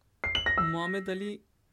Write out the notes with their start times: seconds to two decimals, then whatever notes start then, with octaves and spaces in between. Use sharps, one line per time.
0.24 C7
0.35 F#7
0.46 A#6
0.58 E6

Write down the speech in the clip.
Muhammed Ali